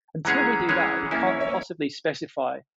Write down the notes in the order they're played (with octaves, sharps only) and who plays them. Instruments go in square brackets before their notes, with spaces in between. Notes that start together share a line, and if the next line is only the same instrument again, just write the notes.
[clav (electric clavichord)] E3 G#3 C#4 G#4 C#5 [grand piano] F#5 A#5
[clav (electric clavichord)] E3 G#3 C#4 G#4 C#5
[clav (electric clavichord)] A#3 C#4 E4 [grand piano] E5 G#5
[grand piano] C#5 E5
C#5 E5